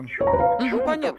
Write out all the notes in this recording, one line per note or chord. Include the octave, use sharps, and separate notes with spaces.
C#5
A#5
B4
F5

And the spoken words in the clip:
В чем Понятно.